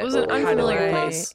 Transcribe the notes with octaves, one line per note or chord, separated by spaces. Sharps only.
D#2
A2
A4
C#2
G3
F4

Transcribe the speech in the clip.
It was an unfamiliar I- place.